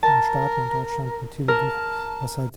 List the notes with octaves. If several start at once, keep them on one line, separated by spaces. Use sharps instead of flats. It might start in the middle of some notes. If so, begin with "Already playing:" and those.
A#4 A5
A#4 A5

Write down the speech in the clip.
den Staaten und Deutschland mit Telebuch, was halt